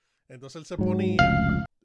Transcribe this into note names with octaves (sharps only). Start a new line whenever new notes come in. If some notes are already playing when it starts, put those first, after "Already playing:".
G#2 F#3
F1 C#2 F5